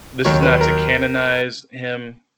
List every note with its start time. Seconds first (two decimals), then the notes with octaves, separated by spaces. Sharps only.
0.25 D#2 D#3 F#3 C#5
0.42 B4
0.61 A#4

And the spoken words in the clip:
This is not to canonize him